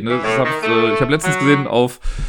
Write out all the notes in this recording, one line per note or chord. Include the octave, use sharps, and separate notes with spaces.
E3
A2
D#3
A3
F#3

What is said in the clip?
Ne? Hab, äh, ich habe letztens gesehen auf